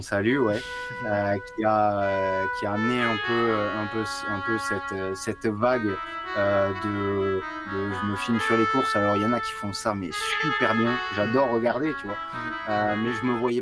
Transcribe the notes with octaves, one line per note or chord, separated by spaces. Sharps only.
B4
B4
A4
G#4
F#4
C#4
D#4
E4
E4
F#4
E4
F#4
E4
E4
D#4
C#4
B3
C#4
G#4
A4
G#4
A4
G#4
A4
G#4
A4
G#4
F#4
C#4
E4
D#4
E4
F#4
G#4
A4
G#4
A4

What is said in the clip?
salue, ouais, qui a qui a amené un peu un peu un peu cette cette vague de de je me filme sur les courses. Alors il y en a qui font ça mais super bien. J'adore mmh. regarder, tu vois. Mmh. mais je me voyais